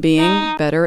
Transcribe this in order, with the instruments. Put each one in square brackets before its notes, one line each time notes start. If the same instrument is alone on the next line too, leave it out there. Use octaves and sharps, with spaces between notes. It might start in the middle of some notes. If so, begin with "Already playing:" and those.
[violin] D#4